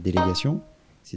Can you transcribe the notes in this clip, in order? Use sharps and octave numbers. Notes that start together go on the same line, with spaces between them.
D#4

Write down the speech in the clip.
délégation, c'est